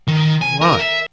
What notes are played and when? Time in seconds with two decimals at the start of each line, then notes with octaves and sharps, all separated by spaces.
0.08 D#3
0.42 G#5
0.62 A#4
0.80 E5